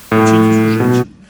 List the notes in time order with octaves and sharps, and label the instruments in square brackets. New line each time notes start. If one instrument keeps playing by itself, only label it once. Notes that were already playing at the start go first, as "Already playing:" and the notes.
[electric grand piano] A2
B2